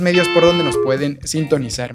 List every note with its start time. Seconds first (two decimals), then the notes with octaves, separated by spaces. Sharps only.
0.15 F4 A4
0.74 G#4